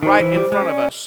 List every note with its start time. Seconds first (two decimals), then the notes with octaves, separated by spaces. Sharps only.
0.03 D#3 C5
0.20 E3
0.36 G3
0.52 G#3
0.61 C#4
0.69 D5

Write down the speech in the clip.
right in front of us